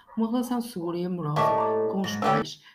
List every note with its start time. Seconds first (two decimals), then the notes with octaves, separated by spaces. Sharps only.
1.36 A2 G3 A#3 D4 D#5 E5 A5 C#6
1.58 A#5 D6
2.04 G#2 A#6
2.22 G3 A3 C#4 D4 F4 G4 E6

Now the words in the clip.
Uma relação segura e amorosa com os pais